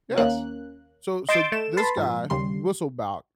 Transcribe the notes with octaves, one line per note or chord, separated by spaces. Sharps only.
D#2 A#3 C#4 F#6
D#5 C6 E6 G6 A6 D7
A3 E7
B4 A5 B5 C6
G#2 F3
D#2 C#3 G3 C6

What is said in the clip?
Yeah. Yes. So so this guy Whistleback,